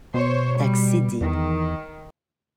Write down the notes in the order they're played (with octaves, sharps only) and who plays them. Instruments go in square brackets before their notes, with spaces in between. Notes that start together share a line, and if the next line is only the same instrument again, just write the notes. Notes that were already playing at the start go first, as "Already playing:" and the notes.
[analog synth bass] B2 [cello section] C5 C#5
[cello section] G3
[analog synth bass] E2 [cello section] D#3